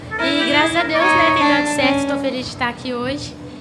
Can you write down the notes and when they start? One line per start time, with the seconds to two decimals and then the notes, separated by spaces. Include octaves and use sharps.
0.11 A4
0.19 E4 A#4
0.40 G4
0.59 G#4
0.80 A#4
0.95 D5
1.00 D#4 C#5
1.40 D4
1.80 C#4